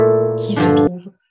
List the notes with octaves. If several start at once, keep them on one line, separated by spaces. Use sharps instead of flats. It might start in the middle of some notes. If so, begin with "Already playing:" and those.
Already playing: A#2 A3 E4
G2 D3 F3 D4